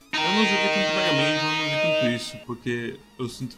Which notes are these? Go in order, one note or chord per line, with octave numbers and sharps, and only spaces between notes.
D#4 A#4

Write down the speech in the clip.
Eu não joguei tanto Mega Man, então eu não vi tanto isso, porque eu sinto